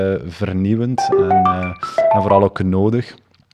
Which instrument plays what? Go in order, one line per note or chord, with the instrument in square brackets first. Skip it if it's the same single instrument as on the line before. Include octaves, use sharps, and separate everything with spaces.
[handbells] G5
G4
F#5
D6
D7
E6
E5
A5
B5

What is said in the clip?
vernieuwend en, en vooral ook nodig.